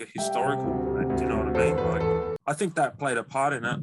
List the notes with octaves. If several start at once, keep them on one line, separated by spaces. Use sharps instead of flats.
G3 E5 G5
C3
D2
C3
D2
D2
E2 A4 C5
E2 B4
E2 A4